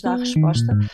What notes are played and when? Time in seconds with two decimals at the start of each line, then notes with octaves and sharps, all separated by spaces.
0.06 B3
0.36 D#3
0.55 A#2
0.71 G#2